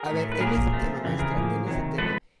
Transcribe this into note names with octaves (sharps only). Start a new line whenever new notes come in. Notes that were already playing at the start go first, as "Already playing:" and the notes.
Already playing: G#4 A#4
A2 F#3 A3
B4
A#2 F#3 A#3 G#4 A#4
C3 F3 A3
F2 C#3 E3
G#4 A#4
A2 F3 A#3
C3 D#3 F#3
C3 F3 G#3 A4 B4